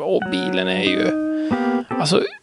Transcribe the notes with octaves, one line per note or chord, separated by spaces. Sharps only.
F#3 F#5
D#4
A#3 B3 G4 F5
B3 C4 G4 A4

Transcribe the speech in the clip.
Och bilen är ju... Alltså,